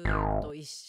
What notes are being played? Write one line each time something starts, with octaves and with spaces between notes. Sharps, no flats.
G#1